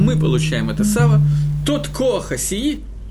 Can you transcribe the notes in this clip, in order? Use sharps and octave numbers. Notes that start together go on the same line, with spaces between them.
D#3
G#3
D3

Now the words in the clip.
мы получаем это сава, тот коахасии,